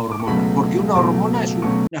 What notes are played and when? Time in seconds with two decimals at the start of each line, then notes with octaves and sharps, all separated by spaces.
0.11 D6
0.20 C#6
0.27 C#2 B2 F#3 A3 C#4 B5
0.95 C#2 B2 F#3 A3 C#4 D6
1.62 B2 F#3 A3 C#4 C#6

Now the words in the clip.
hormona, porque una hormona es una